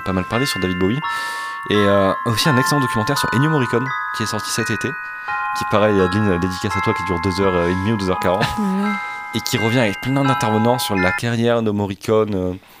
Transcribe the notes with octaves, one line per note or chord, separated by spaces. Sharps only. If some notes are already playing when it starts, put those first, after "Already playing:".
Already playing: C6 E6 G6 B6 E7
F6 A6 C7 F7
A#5 C#6 E6 A6
C6 E6 G#6 B6
A5 C6 F6 A6
B5 D#6 F#6
D#6 G#6 B6
F#6 A#6 D#7
G#5 C6 F6 A#6 D#7
G#5 C#6 E6 G#6
A5 C6 E6 G#6 C7
B5 E6 G#6
G#5 B5 D#6
E6 G6 C7
G6 C7 F7
G#5 B5 E6 G6
F6 A6 C7 D#7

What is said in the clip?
pas mal parlé sur David Bowie. Et euh, aussi un excellent documentaire sur Ennio Morricone, qui est sorti cet été. Qui, pareil, Adeline, dédicace à toi, qui dure 2h30 ou 2h40. Voilà. et qui revient avec plein d'intervenants sur la carrière de Morricone, euh,